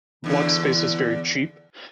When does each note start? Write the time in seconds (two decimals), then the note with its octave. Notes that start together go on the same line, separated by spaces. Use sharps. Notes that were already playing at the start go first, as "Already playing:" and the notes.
0.24 E2 D3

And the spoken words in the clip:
block space is very cheap.